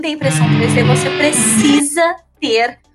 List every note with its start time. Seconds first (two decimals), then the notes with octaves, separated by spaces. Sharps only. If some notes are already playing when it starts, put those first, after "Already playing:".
0.23 D#3
0.42 G#2 D3
0.85 F#4 F5
1.24 B4
1.35 A3 B3
1.58 G4 G#4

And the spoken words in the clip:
da impressão 3D, você precisa ter